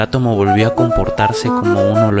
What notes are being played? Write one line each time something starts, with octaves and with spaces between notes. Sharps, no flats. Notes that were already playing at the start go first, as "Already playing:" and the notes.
G4
F#5
C#5
E4
E5
C#5
A5
A4
B3
F4
C#5
E5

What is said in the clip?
átomo volvió a comportarse como uno lo